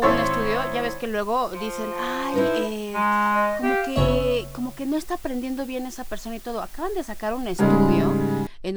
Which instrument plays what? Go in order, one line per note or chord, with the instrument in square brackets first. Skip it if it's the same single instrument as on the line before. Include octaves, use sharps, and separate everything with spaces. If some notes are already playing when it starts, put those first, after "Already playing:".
[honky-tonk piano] G#1 E4 C#5 C6 A6
[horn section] F3
[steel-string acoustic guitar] B3 D#4 E4
[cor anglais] G#3 [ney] A#5
[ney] D#5
[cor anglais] G4 [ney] F5
[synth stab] G1 C#3 B3 C#5 E5
[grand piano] G#2 C#3 G3 G#3